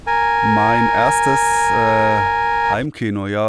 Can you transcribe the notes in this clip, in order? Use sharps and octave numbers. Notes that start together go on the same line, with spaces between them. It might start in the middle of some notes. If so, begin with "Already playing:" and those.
A#4 G#5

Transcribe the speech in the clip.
Mein erstes äh, Heimkino, ja.